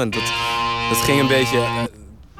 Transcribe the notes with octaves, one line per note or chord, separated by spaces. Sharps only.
A#2 F4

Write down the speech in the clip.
En dat, dat ging een beetje eh,